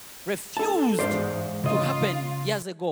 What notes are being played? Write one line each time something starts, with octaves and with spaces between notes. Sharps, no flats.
A4 A5
E2 G#2 C5 D5 F5
C#3 F4 D#5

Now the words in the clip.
refused to happen years ago.